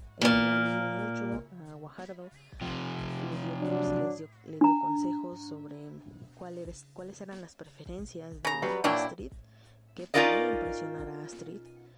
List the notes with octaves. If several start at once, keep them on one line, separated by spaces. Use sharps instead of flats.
A#2 A#3
C3 F3
F#3 D4
D4 A#5
C#3 A#5
F#3 G3 B4
A#2 F#3 A#3 D4 E4 G5
C#4 D#4 F4 A#4 D5 D#5